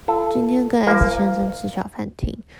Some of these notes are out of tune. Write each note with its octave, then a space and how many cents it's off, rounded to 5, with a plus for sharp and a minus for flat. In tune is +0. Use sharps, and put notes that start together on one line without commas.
F4 -40 A4 +0
F3 -45 A#3 +0